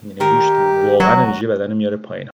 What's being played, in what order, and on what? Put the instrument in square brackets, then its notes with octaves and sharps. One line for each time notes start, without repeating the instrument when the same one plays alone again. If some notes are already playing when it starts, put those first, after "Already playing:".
[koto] D#3 A#4 [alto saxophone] G4
[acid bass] F#3 [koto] F#4